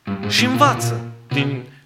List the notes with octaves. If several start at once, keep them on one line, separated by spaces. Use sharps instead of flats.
G2
G#2
A2
A#2
B2
A#2
B2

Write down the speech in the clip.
și învață din